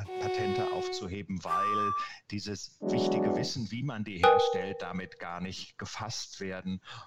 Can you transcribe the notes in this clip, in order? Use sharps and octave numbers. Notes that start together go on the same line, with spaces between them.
F#4
D6
E3 F#3 G#3 B3 D4 F#4
A#4 B4 G5 G#5 D#6 F#6